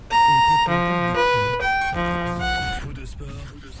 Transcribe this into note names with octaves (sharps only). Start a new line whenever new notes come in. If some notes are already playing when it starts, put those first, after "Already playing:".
A#5
F3
B4
G5
F3
F#5